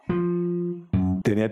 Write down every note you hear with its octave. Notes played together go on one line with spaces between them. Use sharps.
F3
F#2